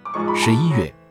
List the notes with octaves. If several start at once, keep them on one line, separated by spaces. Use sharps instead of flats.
D6
G#2 F3 G#3 C#6
B5
A5
F#3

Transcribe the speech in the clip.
十一月，